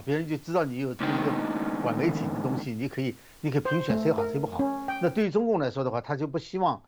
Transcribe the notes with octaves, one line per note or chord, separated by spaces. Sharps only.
C#2 D#3
C5
A3
A#4
C#4
G5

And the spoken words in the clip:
别人就知道你有这么一个管媒体的东西，你可以，你可以评选谁好谁不好。那对于中共来说的话，他就不希望